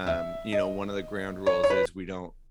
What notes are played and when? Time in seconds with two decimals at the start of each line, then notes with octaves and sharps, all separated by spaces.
0.07 E5
0.52 D#5
1.46 C#5
1.63 C#5
1.70 B4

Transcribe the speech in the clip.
um, you know one of the ground rules is we don't